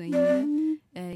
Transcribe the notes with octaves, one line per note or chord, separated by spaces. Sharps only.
D4
C4 D5
C4
D4
D#4